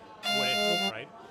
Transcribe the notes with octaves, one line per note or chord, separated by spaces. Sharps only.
G#3 F5
G#3
F3
G3